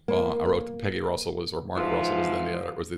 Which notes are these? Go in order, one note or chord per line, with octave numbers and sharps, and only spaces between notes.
A#3
G#2 E3 F3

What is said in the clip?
Uh, I wrote Peggy Russell was or Margaret Russell was then the editor was the